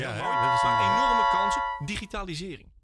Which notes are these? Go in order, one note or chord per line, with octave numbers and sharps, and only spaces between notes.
C#5 F5 A5 B5